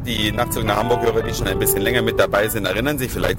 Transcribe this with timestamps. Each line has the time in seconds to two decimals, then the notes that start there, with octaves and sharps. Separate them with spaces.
0.18 E4
0.67 F4 G4 B4 F5 A5
1.21 A4 D5
1.39 F#4 G4 A4
2.34 B3 D4 D5 F#6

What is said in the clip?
Die Nachtzug nach Hamburg-Hörer, die schon ein bisschen länger mit dabei sind, erinnern sich vielleicht